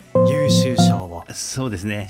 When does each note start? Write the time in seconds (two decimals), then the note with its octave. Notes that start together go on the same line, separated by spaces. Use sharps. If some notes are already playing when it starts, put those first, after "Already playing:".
0.15 A2 F3 B3 C5
0.46 A2 F3 B3
0.78 A2 F3 B3 F5